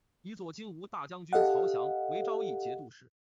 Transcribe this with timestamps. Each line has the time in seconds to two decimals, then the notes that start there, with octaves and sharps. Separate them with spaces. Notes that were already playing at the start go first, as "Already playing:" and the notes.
1.33 G4 A4 D#5 F5 F#5